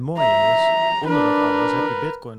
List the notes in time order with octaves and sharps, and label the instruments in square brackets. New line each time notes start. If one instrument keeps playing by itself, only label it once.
[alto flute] E5 [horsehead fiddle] A#5
[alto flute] D4 [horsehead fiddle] A#4 B4